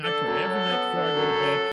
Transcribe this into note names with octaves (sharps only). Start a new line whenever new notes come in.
D3 A4
F#2
F#3
B3
D3
F#2
F#3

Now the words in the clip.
I pray every night before I go to bed.